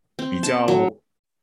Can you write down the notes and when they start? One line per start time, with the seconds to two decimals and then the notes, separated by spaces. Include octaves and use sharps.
0.19 C4
0.43 A5
0.68 F#3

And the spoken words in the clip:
比较